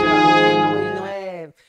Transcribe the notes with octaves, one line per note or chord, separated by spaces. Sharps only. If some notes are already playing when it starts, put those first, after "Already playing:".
Already playing: G#1 G#2 F3 G#3 G#4